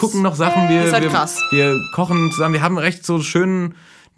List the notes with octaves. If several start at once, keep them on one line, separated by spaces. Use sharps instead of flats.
F4
E6
D6